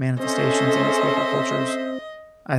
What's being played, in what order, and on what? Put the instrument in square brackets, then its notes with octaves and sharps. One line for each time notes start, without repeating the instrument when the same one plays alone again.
[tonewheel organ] C4 [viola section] C#4 A4 [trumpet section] C5 E5 [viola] D#5